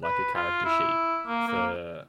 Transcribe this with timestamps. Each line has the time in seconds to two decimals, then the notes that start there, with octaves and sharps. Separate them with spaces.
0.04 B4
0.35 F4
0.65 E4
1.27 A#3
1.47 A#3